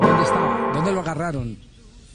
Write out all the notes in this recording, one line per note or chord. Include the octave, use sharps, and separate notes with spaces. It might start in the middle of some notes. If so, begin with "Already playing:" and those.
G2 A#2 G3 A3 C5 F#6